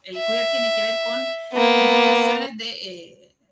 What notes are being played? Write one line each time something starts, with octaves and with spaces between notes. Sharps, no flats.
E5
A#3 B3